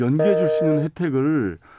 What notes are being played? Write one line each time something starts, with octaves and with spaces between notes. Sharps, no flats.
A#4 D#5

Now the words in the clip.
연기해 줄수 있는 혜택을